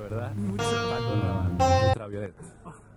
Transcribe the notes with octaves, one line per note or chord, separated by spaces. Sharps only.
G#2
A#3
A#2
G#2
F#2
F2
F2
F#2 C4
A#2